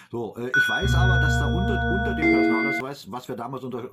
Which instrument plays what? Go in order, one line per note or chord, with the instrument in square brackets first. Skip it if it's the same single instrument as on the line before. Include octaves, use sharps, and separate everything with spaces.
[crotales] F#6
[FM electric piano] C#2 B2 [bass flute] A#3
[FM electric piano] E4 G#4 F5 [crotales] C7